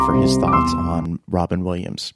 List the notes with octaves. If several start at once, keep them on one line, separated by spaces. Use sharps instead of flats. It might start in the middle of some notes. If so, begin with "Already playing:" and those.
Already playing: C2 A#5 C6 D6
C3 G3 C4
D6
E2 C6 E6